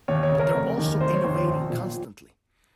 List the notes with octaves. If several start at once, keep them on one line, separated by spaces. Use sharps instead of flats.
D#2 C#5
C#5
C#3
A#4
F1
D#2 D#3
F1 C5
C#5
D#2 D#3 C5
A#1
A#2